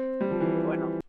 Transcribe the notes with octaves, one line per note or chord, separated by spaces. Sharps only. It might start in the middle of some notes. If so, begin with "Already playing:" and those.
Already playing: C4
G3
F3
E3